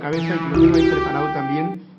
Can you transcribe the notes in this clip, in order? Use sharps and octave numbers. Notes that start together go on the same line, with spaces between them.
E3
C#2 E4 F#4
G4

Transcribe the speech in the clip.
cabeza y que lo tengo ahí preparado también,